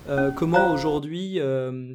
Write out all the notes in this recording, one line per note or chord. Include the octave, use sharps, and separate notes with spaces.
C#4
F4 C5 F5 A#5